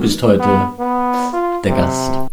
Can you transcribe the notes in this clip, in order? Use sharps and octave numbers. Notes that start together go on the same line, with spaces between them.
B3
B3
F4
C3